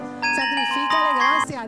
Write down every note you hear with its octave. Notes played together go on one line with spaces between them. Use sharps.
A#5 G#6 D#7
A6 A#6 F#7
G#5 F#7
C6
B5 C6 D#6 A#6
C#6 G#6 A#6 C7 G7